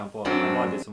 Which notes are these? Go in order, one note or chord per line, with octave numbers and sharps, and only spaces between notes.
F#2 F#3 C4 D4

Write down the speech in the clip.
han på Abadi som